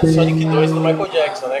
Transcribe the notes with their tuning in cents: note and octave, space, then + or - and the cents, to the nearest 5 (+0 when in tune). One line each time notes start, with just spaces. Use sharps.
D#3 +45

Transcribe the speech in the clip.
Do Sonic 2 do Michael Jackson, né?